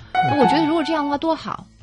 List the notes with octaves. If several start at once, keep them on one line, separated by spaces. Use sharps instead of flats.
F#5
G#5
F#5 A5